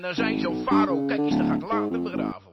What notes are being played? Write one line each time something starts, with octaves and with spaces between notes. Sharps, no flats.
G#1
B1
G2
C#3
D3
D1
G#2
F2
G#1